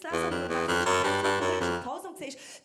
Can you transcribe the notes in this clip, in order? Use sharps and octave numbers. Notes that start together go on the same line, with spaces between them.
E2
F2
E2
F2
F#2
G2
G2
F#2
F2